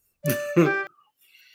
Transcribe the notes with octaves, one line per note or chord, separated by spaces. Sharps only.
D5
G4